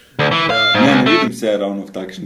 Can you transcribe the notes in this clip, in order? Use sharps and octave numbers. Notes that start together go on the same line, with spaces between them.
D2
E3
F5
G#2
C#2
A3